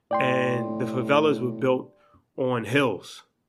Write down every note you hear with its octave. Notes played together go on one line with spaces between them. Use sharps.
A2 D5 G5 C6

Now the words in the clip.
and the favelas were built on hills,